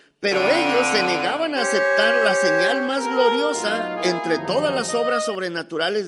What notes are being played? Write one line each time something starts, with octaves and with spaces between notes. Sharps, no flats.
F2 D3
C#4 G4 C5 C#5
B3 G4 A4 A#4
A2 F#3 B3 D#4 F4
A#3 E4 G#4
F#2 C3 D#3 F3 D#4
D#5